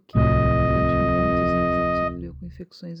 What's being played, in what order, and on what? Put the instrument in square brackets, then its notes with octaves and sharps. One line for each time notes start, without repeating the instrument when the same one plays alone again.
[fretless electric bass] D1 C2 A2 [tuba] F2 [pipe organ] D#5